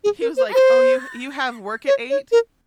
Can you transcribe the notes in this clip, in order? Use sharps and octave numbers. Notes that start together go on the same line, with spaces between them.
G#4
A#4
C5
C5
C#5
C#5
A#4